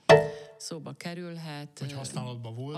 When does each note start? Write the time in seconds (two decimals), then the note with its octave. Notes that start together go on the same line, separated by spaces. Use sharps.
0.10 D3 A#4 E5 A5